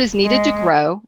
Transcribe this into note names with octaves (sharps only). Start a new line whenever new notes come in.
G#3